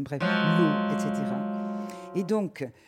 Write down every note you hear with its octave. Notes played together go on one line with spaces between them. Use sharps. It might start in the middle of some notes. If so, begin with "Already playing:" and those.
F3 F#3 G#3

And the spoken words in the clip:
bref, l'eau, etc. Et donc,